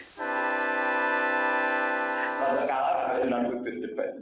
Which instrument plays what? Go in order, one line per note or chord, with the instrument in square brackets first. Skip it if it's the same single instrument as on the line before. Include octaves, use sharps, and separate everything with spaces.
[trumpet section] C4 D4 E4 G4 B4 A5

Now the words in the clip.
Rada kalah ada Sunan Kudus cepat.